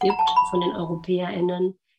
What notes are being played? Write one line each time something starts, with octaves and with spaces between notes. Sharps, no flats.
F#5
A#5
A5
C#6
B5